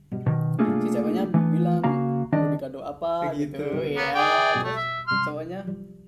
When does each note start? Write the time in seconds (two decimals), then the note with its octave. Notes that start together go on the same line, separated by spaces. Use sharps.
0.26 B2 D#3
0.59 A3 A#3 D4 F4 G#4 A4
1.34 E3 A3 B3
1.84 C#3 A#3 F#4 F5 A#5
2.32 D#3 D4 D5 D#5
3.96 A#3 B3
4.15 G#4 D5 G5
4.64 A3
4.76 E5
5.07 C6 F6